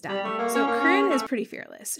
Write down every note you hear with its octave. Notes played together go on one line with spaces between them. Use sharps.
G3
A3
A#3
C#4
A#3
C#4
A3